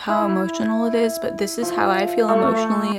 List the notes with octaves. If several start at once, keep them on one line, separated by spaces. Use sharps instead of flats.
E4
F3
A3